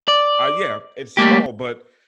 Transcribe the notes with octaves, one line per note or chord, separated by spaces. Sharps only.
D5
G3 A3 A#3 G4